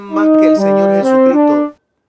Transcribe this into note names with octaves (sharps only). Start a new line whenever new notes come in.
D#4
G3
C4
D4